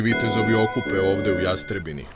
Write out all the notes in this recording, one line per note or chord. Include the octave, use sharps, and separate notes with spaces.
D#1 B4 E5 F#5 F#6 C7
D2 C#5